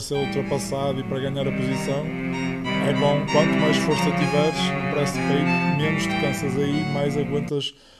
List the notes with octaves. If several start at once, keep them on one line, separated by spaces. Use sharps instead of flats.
A2 E3 G3 G5
G#5
A2 F#3
C3 D#3 G3
A#5
C3 F3
A#5
C3 D#3 G3 B5
B5
C3 E3 G3 A#5
B5
C#3 F3 A#5
G#5
C#3 F#3
C3 F3 G#5
A5
A2 E3 G3
G5
A2 F#3
F#5
A#2 F3